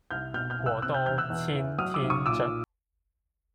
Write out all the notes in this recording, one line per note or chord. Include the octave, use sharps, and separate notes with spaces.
C2 F6 G6
B2 F6 G6
F6 G6
C2
E6 F#6
C3 E6 F#6
F6 G6
E1 F6 G6
E6 F#6
E2
E3
F#3 D#6 F6
D6 E6
B1
C#6 D#6
A#2 D6 E6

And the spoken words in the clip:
我都倾听着。